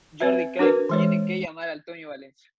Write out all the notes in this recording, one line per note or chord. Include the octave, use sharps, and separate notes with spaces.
C4 B4 E5
D4 F#4 A#4 B4
E3 G#3 C#5